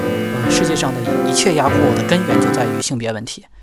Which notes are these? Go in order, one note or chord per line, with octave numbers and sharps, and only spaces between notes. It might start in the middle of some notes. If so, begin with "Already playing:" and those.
Already playing: A2 F3 B3 D4
D3 F3 B3
B2 G3 C4 F4
A2 F3 B3 D4
D3 G3 C4 E4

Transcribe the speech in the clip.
呃，世界上的一一切压迫的根源就在于性别问题。